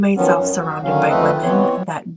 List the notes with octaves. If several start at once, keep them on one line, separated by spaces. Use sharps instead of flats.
D#3 F3 F#3 B3 C#4
F#2
F#4
D3 D#3 F#3 C#4 F5
F2 A3 C4 A4 B4 D#5
E3 B3 C4 C#5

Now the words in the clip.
myself surrounded by women that